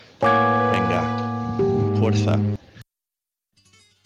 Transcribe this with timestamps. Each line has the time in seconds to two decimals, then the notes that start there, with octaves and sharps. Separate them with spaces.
0.23 A2 A#3 B4 C#5 F#5 G#5 D6 G#6
1.59 G#2 G4